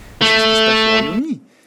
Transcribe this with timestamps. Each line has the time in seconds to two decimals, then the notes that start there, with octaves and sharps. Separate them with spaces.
0.22 A3